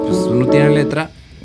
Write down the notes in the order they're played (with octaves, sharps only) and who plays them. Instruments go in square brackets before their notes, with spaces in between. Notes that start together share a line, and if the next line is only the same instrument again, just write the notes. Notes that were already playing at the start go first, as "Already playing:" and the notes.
Already playing: [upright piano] A3 D#4 A4 C#5
F#3
A3 D#4 A4 C#5